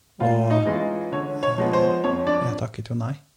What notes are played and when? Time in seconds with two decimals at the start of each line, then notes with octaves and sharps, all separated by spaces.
0.20 A2 F4 F5
0.50 D#4 D#5
0.66 E3 G#3 C#4 F4
1.12 D3 C#5
1.43 C#5
1.58 F3 G#3 B3
1.73 C5
2.04 F2 C#5
2.27 D4 D5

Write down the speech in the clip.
og uh, jeg takket jo nei.